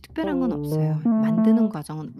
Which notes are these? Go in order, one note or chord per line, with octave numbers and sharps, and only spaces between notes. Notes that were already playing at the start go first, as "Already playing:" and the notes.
G3
F3
D3
D#3
A#3
A3
A3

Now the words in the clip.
특별한 건 없어요. 만드는 과정은